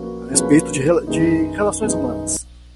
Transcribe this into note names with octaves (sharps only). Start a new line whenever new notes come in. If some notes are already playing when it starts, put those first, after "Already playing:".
Already playing: F3 A#3 C#4 F#4 B4
F3 A#3 C#4 F#4 B4
F#2 D#3 G#3 B3 D#4
F#2 D#3 G#3 B3 D#4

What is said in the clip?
a respeito de, de relações humanas